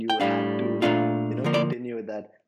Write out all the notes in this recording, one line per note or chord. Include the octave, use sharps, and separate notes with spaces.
G5
A2 G3 D4 F5
A#2 F3 A3 D4 F4 F5
D3 F3 A#3
D5